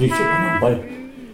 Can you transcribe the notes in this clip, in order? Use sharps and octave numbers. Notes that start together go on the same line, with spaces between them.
E4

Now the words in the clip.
dis, c'est pas normal.